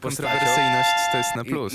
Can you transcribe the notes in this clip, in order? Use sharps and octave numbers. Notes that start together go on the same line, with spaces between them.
F5 A5